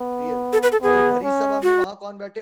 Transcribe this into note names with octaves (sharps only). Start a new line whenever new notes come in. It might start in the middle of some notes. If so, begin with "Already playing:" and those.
Already playing: B3
A4
B4
A4
B3 G#4
C#4
F#4